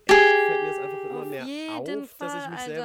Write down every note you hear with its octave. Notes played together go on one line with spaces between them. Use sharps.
G4 G#4